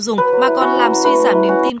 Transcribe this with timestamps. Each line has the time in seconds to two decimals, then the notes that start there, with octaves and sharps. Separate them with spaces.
0.17 F#3 B4
0.33 F#3
0.47 E4
0.61 C#4 F#4
0.76 F#3
0.91 F#3
1.05 A3 B4
1.19 A3
1.34 E4
1.48 C#4 F#4